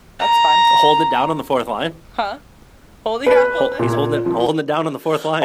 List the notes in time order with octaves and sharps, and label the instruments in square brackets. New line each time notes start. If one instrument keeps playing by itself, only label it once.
[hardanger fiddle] A#5
[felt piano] B4
A#2
F3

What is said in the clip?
That's fun, Hold it down on the fourth line. huh? Hold yeah, Hol- hold he's holding it holding it down on the fourth line.